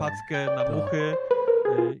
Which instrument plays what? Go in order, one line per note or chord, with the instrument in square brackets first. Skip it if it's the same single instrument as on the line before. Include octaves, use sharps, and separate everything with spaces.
[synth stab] A5
G5
D5
D5
D5
C#5
C5
C5
B4
A#4
G#4
F4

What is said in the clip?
packę na ta. muchy, y,